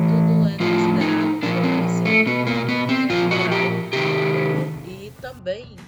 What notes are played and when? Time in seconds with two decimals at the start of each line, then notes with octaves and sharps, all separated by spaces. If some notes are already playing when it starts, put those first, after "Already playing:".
Already playing: A2 E3
0.60 A2 F3 F4
1.01 D#4
1.43 A#2 F3 D4
1.64 C4
2.05 A3
2.26 B2 B3
2.47 A#3
2.68 B3
2.89 C4
3.09 A#2 F3 F4
3.31 F#4
3.52 G4
3.93 C3 D#3 G4